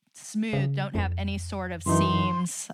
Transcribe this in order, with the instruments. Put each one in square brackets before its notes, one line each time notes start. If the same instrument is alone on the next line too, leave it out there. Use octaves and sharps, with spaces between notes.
[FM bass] C#3
F2
[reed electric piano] F#2 E3 D#4 [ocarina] C6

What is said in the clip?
smooth, don't have any sort of seams.